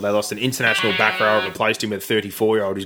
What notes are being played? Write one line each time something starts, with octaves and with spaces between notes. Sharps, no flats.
G4
F#3
F#3